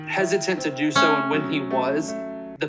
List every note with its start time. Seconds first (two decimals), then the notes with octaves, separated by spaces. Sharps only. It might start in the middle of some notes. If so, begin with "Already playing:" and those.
Already playing: D#3
0.20 E4
0.58 C4
0.95 A3 C#4
1.33 F#3
1.71 A3
2.08 A3